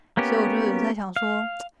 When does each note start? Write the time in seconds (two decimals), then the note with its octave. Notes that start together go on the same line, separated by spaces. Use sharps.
0.17 A#3 B3 C#4 G4
1.16 F5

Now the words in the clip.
所以我就有在想说，